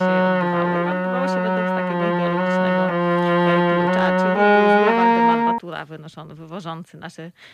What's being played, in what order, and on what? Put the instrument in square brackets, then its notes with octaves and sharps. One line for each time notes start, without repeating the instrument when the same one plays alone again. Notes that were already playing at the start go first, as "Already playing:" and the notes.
Already playing: [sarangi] F#3
F3
F#3
F3
F#3
F3
F#3
G#3
A#3